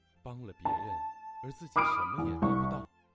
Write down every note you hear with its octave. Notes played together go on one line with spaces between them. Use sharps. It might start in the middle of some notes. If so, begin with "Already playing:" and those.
A5
B5 D6 D#6 F6 D7
E2
C2 C#6